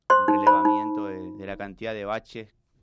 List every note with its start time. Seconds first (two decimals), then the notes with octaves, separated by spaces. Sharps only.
0.10 C5 C6
0.28 D#4
0.47 C5 B5
0.65 D#4